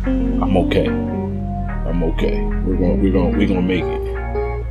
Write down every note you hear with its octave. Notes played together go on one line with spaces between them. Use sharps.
C4
A#3
C4
C4
D4
A#3
G3
G#3
G#3
G3
G3
G#3
A#3
G4
G#4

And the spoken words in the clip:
I'm okay. I'm okay. We're going, to We're going, to We're going to make it.